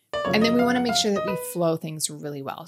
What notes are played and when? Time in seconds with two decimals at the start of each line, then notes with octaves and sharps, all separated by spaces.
0.13 D5
0.25 F#2 C#3 F3 C#5
0.41 D#5
0.59 F5
0.76 F#5
0.89 F5
1.16 D#5
1.28 B4